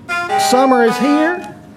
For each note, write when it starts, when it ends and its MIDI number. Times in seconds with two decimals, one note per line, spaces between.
0.08 0.27 65
0.29 0.65 55
0.29 0.65 56
0.29 0.85 79
0.87 1.28 59
0.87 1.46 80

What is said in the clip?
summer is here,